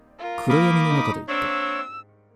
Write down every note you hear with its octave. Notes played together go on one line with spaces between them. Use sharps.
F4 A#4
A#3 B5 D6 D#6
D#4
A#3 C4 D4 C#5 E6